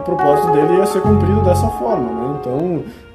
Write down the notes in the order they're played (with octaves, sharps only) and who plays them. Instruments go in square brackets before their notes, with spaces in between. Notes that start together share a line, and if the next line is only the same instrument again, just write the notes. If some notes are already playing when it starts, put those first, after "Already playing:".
Already playing: [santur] C#4
F#4
G#4
G#4
F#4
G#4
A4
[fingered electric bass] F#1 F#2 C#3 G#3 [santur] G#4
[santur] F#4